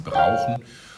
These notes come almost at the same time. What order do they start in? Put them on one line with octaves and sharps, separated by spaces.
C#5 G5 F5